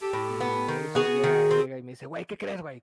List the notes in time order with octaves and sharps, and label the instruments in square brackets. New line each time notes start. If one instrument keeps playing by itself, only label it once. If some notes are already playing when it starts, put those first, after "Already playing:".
Already playing: [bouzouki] G4 A4
A2
B3
D#3
B3 F#4 G#4
D#3
C4